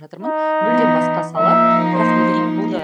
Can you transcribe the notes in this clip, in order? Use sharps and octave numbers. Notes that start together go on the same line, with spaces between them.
D#4
E3 B3
F3 A#3 D#4 E5
C5